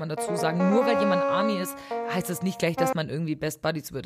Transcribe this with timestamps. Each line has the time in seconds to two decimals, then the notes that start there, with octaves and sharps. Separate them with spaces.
0.17 A#3
0.27 G#3
0.38 A#3
0.60 C#4
0.71 C4
0.81 C#4
1.91 A#3
2.78 C4